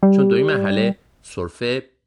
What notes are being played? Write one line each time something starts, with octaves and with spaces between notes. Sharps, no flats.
G3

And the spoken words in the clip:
چون دوی مرحله سرفه